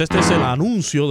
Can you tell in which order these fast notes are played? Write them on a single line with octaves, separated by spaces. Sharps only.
F2 E3 G#2